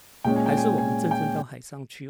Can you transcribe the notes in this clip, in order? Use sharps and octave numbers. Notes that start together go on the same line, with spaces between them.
A#2 G#3 C#4 G5
G#5
G5
G#5
G#5
G5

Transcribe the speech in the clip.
还是我们真正到海上去？